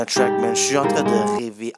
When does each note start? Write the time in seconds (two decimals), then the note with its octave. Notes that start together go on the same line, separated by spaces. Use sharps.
0.16 G#2 G3 G4
0.83 G#2 G3 A#3
1.06 G#3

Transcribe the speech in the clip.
un track, man. Je suis en train de rêver